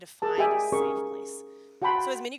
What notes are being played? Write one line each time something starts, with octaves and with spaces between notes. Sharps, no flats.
G#4 A#4 A5
G4 G#4 D#5 E5 G5 G#5
C#4 G#4 A#4 D#5 C#6
F#4 F#5 G5 A5 B5 C6